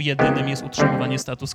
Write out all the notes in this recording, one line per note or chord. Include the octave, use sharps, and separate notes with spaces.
F2 C3 D#3 G#3 B3 G4
D#2 D3 G3 C4